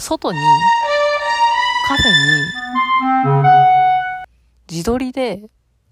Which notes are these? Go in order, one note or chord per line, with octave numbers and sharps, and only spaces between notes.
A#5
D5
A#5
B5
A6
B3
C6
C4
C#3
F#5